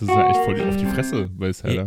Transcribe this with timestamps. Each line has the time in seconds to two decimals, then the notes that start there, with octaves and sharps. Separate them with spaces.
0.08 F#4
0.34 A#3
0.59 G3
0.85 C3